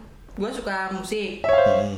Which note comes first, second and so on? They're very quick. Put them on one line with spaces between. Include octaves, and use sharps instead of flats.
E5 C#5 F5 C5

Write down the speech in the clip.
Gue suka musik. Mm-mm.